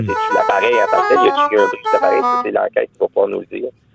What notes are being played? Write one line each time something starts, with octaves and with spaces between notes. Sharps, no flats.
B4
A4
B4
A4
B4
B4
A4
F#4
G#4
F#4
C#4
D4
B4
A4
C#4
B3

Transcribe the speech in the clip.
Mhm. C'est-tu l'appareil en tant que tel? Y a-tu eu un bris d'appareil? Ça, c'est l'enquête qui va pas nous le dire.